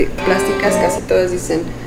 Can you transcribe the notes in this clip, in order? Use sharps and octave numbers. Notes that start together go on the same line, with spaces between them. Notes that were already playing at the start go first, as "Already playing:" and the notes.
F3 F#3 C4 D#4 G4
F#3 A#3 E4 A4 C#5 D#5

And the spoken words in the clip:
plásticas, casi todas dicen,